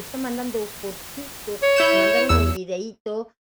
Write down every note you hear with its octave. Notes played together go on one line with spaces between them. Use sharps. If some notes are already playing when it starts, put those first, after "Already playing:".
C#5
E4 G6 E7
E2 E6